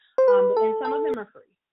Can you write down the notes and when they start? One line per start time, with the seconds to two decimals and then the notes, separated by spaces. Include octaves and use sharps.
0.18 C5
0.28 B4
0.57 A4
0.85 A4